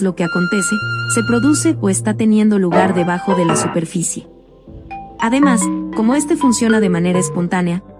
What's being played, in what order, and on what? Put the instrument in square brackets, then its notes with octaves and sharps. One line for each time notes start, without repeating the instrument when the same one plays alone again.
[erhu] F6
[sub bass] A#2
[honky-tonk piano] G2 F4 A4 D#5 E5
A#2
G5
A#4 C5 B5
A1 B2 A3 E6 F7
C2
[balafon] G5
A#5
F#3
D#4
E4
D4
B5
A4
D3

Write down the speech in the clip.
lo que acontece, se produce o está teniendo lugar debajo de la superficie. Además, como este funciona de manera espontánea,